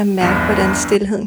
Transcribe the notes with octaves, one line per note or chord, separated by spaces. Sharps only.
A#1 E2 G2